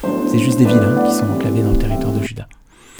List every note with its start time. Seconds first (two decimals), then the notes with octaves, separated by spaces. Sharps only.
0.03 A2 F#3 B3 D4 C5
0.65 A2 F#3 B3 D4 B4 D5
0.96 D5 F#5
1.27 A2 E3 G3 C4 E4
1.90 A2 E3 G3 C4 E4 E5 G5